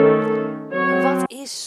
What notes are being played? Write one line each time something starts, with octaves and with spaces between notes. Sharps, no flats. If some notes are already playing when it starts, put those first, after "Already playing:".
Already playing: D#3 A3 C#4 A4
F#3 C4 C#5